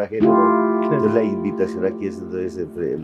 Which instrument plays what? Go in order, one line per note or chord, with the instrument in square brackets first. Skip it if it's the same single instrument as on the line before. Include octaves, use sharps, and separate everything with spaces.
[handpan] A3 E4 F4 G4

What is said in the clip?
ajeno, no. Entonces la invitación aquí es entonces en,